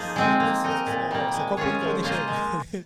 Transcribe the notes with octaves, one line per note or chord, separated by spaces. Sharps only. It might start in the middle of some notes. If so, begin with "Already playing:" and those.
Already playing: F3 A#3 D#4 G#4
G#3 C4
A#3
D#4 A#4 D#5
A#2
G3 A#3
G#3
C#4 F4 G#4 C#5
F3
A#3 F4 C5 D#5
G#3